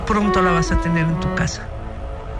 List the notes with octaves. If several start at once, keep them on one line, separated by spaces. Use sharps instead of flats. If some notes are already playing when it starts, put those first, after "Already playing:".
F#4
E4
F#3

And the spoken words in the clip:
pronto la vas a tener en tu casa.